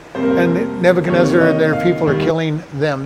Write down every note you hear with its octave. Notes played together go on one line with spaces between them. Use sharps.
F2 C3 G3 A#3 C5
A#4
C5
C3 D#3 A#3 C#5
C#5
D#5
F5
D#3 G3 A#3